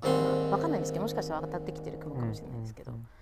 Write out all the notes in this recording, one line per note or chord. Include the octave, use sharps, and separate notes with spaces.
D#2 G#2 G3 C4 C6